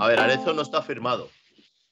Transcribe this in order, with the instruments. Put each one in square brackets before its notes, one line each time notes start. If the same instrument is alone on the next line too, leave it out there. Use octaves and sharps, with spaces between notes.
[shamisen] A3 C4